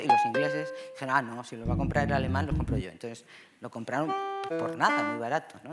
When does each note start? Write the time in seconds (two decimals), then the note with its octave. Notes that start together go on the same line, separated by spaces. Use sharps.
0.09 G#5
0.34 C5
1.65 G1 F#2 E3
1.95 D2 A2 E3
2.28 F#2
2.51 C2 F2 D#3
2.67 C2 A2 C#3 C4
4.08 G4
4.50 E3
4.89 D4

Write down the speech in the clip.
y los ingleses dijeron, ah, no, si lo va a comprar el alemán, los compro yo. Entonces lo compraron por nada, muy barato, ¿no?